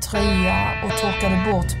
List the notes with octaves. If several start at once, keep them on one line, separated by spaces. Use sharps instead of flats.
A3
A3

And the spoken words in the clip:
tröja och torkade bort